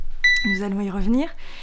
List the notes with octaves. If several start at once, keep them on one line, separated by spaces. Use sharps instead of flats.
B6